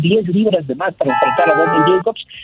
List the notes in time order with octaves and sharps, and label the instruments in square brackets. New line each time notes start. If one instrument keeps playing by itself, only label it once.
[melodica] E5 G#5 A5 B5
G#4 G5
A4 D5